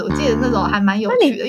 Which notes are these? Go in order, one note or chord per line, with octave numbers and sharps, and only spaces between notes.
D2